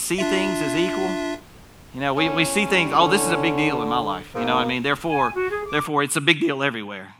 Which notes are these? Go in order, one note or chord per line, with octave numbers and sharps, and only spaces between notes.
D4 F4 E5
E2 A2 C#4
G3
D3
G#2 A#3
G#5
F#4
G#4
D6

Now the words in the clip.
see things as equal? You know, we, we see things, oh, this is a big deal in my life. You know what I mean? Therefore, therefore, it's a big deal everywhere.